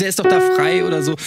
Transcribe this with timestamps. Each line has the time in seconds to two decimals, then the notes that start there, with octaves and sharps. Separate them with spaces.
0.24 F#4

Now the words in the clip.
Der ist doch da frei oder so.